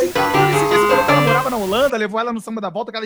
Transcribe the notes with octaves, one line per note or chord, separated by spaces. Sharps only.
G2 B4
D3 G4
G2 G#4
G#3
G2 C5
D3 D5
C5